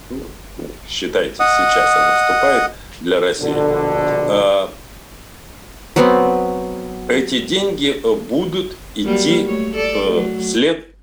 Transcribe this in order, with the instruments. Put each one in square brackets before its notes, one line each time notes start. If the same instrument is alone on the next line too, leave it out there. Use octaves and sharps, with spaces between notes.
[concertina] D#5 F#5 D#6
[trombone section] A#1 B2 D3
[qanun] F#3 B3 C4
[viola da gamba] F#3 G3 A#3
A3 C#5
A4 D5
F#3 A3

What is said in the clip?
ну, считайте, сейчас оно вступает для России, э, эти деньги будут идти э, вслед